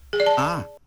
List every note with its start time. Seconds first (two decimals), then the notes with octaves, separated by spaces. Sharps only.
0.13 G#4
0.20 D5
0.26 A5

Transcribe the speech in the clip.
Ah,